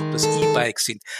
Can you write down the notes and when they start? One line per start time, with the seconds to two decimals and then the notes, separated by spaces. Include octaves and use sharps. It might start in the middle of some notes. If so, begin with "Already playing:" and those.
Already playing: D#3 G#3
0.23 A4
0.42 A4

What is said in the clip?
ob das E-Bikes sind,